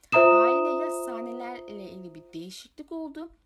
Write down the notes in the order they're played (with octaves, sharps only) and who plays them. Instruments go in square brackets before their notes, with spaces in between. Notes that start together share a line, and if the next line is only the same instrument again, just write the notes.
[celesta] F4 C5 E5 A#5 D#6 E7